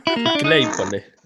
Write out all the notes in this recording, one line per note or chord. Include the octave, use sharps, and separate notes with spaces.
E4
A#3
E4
D4
D#4